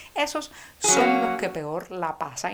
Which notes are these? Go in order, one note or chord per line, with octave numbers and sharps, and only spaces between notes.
F#3 A#3 C#4 F#4 G#4